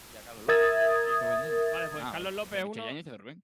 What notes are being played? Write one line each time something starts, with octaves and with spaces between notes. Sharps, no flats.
A#4 E5 D#6 G#6 A6